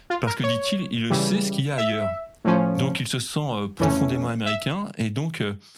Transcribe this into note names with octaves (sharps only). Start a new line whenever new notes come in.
F4
A#4
C#5
C#3 E3 G3
E5
A2 F3 C#4
F2 E3 A3 C#4
E5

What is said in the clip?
parce que dit-il, il sait ce qu'il y a ailleurs. Donc il se sent profondément américain et donc